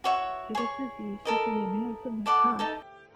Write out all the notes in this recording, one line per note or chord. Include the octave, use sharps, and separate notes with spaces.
F#4 C#5 E5
G#4 C#5
A4 A#4 D#5
A4 D5 F#5 D6
D#4 A4 A5